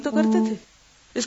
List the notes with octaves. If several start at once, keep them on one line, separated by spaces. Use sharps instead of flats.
A3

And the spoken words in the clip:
تو کرتے تھے۔ اس